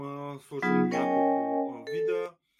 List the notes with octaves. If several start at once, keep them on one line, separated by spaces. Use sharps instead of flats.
F#3 B3 D#4 F4 G#4
C#4 A#4 C#5 D#5 G5 G#5
A4